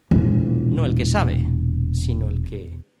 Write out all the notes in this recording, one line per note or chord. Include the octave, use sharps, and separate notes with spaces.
E1 A#2